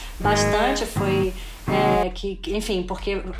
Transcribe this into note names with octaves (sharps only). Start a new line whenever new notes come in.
G#2 D#3 F#3 G#3 A#3
G#2 D#3 F#3 A#3
C3 D#3 F#3 G#3 A#3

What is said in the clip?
bastante, foi é, que, enfim, porque,